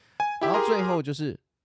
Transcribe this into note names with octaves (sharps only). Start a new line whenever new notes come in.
G#5
E4 G4 E5
G4 G#4 A#4 A#5 C6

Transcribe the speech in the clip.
然后最后就是，